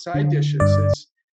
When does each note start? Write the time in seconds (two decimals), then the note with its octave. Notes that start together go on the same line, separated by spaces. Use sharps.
0.14 D3
0.60 G2 D5